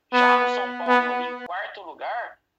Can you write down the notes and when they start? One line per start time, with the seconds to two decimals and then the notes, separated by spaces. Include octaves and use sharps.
0.13 B3
0.87 B3